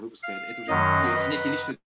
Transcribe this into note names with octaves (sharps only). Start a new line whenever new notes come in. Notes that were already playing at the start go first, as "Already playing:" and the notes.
F5
F#2 D#3 F#3 D#5
B4